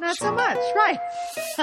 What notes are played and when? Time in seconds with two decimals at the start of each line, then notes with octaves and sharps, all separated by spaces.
0.21 F2 A#2 C#6
0.38 G5 A5
0.55 B4 F5
1.37 D#5 E5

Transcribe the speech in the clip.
Not so much, right.